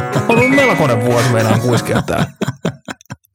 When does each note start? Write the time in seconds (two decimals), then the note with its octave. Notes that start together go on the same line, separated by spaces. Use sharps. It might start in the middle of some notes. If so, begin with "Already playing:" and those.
Already playing: B2 C#4
0.12 G#3
0.31 G#3 D#7
0.42 C#7
0.50 D#2 B6
0.63 C#7
0.70 C#3
0.90 B3
1.10 C#3
1.29 F#3
1.49 C#4
1.68 G#2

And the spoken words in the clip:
On ollut melkoinen vuosi meinaan kuiskia täällä.